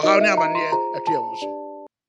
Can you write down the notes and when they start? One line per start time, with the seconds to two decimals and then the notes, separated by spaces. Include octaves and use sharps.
0.03 D#4 F#4 A#4 D#5
0.21 E5
0.38 A#5
0.55 C6
0.72 F4 G#4 C5 A#5
1.07 A5
1.41 D4 G4 B4 D5